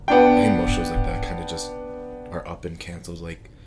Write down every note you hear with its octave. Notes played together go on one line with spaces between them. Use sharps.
B3 D4 G5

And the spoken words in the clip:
I think most shows like that kind of just are up and canceled like